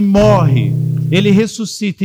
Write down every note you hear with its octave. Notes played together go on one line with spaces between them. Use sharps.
B2 D#3